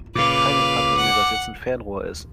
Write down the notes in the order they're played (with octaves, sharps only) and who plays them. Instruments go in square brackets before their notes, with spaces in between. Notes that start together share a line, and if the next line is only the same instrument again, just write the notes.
[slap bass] A#2 C#3 [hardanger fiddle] B4 F5 [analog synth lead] D6
[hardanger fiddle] F#5